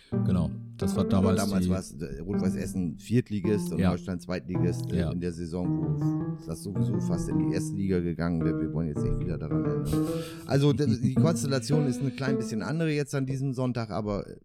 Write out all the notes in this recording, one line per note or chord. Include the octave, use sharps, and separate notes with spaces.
A#2 G3
G3
A3
A#3
A3
A2 G3
F3
B2 E3
D#3
D3
D#3
E3
B2 A#3
F3
E3
D#3
D#3
A#2 D3
D#3
D3
D#3
E3
A2 A#3
B3
A3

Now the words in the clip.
Genau. Das war Aber damals, damals die, war es äh, Rot-Weiß Essen Viertligist und Ja. Holstein Zweitligist äh, Ja. in der Saison, wo das sowieso fast in die erste Liga gegangen wäre. Wir wollen jetzt nicht wieder daran erinnern. Also die Konstellation ist ein klein bisschen andere jetzt an diesem Sonntag, aber